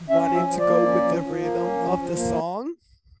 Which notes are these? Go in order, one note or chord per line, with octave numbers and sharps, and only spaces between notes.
C#4 E5
F3
E5
F3
D5
A#3
C#4
F3
F3
A#3
C#4
F3
F3
A#3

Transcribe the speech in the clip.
wanted to go with the rhythm of the song